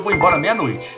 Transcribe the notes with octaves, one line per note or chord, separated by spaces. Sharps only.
C7
A5
D7